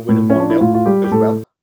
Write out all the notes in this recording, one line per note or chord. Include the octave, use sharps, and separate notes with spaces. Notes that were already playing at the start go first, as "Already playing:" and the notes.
A2
C#4
F3
D4
E4
A2 F4
F4
G3 G4
G4
A2 A4